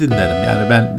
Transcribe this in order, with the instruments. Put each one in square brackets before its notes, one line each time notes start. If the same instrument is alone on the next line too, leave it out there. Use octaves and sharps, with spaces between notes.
[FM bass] D2 [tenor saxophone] B3 [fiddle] E5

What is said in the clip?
dinlerim. Yani ben